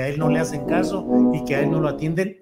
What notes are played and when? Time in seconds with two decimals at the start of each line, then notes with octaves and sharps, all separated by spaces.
0.18 D3 G3 B3
0.63 C#3 F#3 A#3 D#4
1.07 B2 G#3 B3
1.51 C#3 E3 G#3 C#4 F4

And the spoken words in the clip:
a él no le hacen caso y que a él no lo atienden.